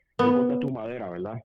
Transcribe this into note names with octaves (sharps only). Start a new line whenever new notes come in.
B3